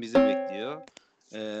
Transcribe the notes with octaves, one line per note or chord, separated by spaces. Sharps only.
C4 C#5